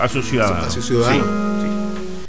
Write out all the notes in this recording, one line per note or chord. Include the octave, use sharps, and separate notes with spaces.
A2 B3
F#3 G#3 G#4 A#4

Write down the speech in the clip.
a sus ciudadanos. a sus ciudadanos. Sí, sí.